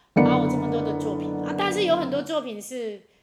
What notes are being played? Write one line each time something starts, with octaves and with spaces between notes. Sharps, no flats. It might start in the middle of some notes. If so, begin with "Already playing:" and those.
F#1 D3 B3 D5 C#7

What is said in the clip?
把我这么多的作品啊，但是有很多作品是